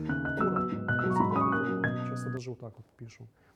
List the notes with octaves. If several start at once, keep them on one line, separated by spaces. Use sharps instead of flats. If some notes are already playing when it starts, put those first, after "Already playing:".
Already playing: D#2
C#3 F#6
D#4 F#6
F#3 E6
B3 E6
G#2
B2 F#6
E6
F#3
C#6
A#5
G#2 B5
B5
C#4 D#6
C#6
A#3 F#6
F#3
B2 G#6